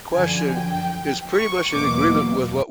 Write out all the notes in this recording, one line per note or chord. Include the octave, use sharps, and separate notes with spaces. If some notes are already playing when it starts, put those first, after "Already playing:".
F#2 D3 F3 G#5
G5
C#6
E2 B2 F#3 A#3 D6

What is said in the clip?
question is pretty much in agreement with what